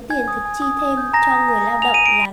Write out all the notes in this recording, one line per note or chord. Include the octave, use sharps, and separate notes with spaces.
G#5 G#6
D#6
G#5
D#6
D#6
G6
G#5 A#5 A#6
D#6
G#5
D#6
G#5 F7
D#7
G#5
D7